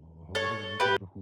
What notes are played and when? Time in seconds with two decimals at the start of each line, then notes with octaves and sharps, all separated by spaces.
0.35 A4 C#5
0.80 G4 B4